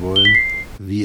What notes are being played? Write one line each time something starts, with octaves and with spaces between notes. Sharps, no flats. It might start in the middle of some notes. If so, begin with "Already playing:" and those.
G7
B6
C7